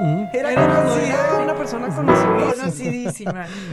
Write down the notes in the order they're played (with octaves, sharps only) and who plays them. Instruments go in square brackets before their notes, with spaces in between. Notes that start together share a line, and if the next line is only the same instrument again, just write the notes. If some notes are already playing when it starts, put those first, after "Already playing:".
Already playing: [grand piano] E5 F5
[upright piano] F2 D3 G3 C4 D#4 [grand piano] E5
[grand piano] D#5
D#5
C#5
G#4
[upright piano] A1 A2 F#3 B3 E4 [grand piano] A#4
[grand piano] A4